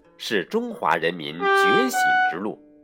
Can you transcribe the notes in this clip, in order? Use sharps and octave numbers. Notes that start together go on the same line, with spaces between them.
G4
F#5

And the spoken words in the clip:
是中华人民觉醒之路，